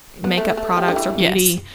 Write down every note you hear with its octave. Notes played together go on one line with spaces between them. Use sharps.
B3
A3
A3
G3
D3
E3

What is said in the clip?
makeup products or beauty Yes.